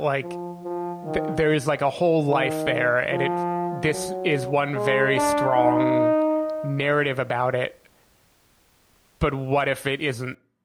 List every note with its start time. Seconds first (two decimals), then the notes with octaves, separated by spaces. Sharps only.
0.23 F3
0.64 F3
1.05 D#3
2.28 D#3
3.10 F3
3.93 F#3
4.74 G#3
5.16 D4
5.56 D#4